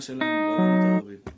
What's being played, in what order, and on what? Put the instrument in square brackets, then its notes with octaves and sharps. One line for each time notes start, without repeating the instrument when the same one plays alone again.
[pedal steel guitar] D#4
[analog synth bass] F#3